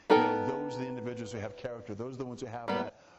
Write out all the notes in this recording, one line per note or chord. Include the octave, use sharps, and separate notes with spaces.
B3 D#4 A4 A#4 G5
G3 A#3 B3